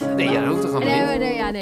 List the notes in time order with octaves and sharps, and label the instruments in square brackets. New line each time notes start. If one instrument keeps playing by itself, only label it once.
[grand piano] C#3 G#3 C#4 C#5
G#4
G#4
D#3 A#3 C#4 C#5